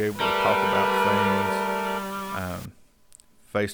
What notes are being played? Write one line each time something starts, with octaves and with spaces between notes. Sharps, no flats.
G3 A3 A#4 B4